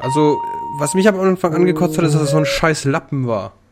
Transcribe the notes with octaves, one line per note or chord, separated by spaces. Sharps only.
A#5
D#3
D3
C#5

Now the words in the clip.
Also, was mich am Anfang angekotzt hat, ist, dass er so ein scheiß Lappen war.